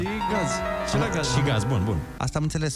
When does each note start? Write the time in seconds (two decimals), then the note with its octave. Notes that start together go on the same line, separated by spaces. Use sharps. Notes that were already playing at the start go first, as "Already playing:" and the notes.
0.06 C#2 A5
0.21 A#5
0.28 F#3
0.35 E5
0.51 C#2 E5
0.65 D#5
0.73 C#2
0.80 D5
0.96 C3 B4
1.10 A#4
1.17 C3
1.25 B4
1.40 C3 A#4
1.63 B3
1.85 D#3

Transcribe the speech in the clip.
și gaz. Și Am- la gaz. Și gaz, bun, bun Asta am înțeles.